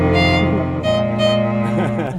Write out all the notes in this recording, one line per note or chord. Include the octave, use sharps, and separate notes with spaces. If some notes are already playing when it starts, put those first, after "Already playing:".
Already playing: F2 C3 D#3
F5
A#2 G#3 D#5
D#5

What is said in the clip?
gitu Itu kok belum pernah nyoba saya.